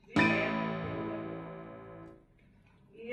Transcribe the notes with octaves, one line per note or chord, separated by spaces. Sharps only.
A1 E4 B5 A6 D7 D#7